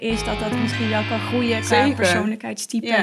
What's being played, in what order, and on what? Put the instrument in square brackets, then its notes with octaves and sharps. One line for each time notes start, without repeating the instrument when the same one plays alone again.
[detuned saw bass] G#1 [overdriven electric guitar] E2 G#4
[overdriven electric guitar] D2 G3 [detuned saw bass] G#2 [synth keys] B3
[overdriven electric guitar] D4 F4 [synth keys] G6 B6
[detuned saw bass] G2 [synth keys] A6 D7